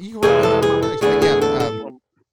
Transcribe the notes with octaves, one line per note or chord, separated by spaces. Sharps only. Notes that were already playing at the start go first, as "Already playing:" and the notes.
F2 C3 E3 G#4
A4
G#4
A4
E2 D3 A3 G#4
G#4
A4
A4